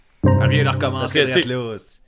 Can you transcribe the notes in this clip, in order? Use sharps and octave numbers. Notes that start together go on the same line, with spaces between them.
G2 C3 C5 A#5